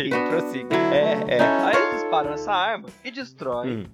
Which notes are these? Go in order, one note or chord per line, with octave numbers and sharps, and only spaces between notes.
B3 D4 F#4 B4
D3 F#3 E4
A3
C#4 D#4 E4 A4
F4 A4 C#5 F5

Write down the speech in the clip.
Enfim, prossiga. É, é. Aí eles disparam essa arma e destroem hum.